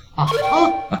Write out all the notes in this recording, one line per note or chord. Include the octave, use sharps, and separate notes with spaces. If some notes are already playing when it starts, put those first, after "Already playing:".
C#6
A#4
D5
G5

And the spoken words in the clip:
啊！